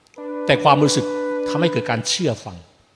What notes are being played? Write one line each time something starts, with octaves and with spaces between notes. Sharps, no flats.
D4 B4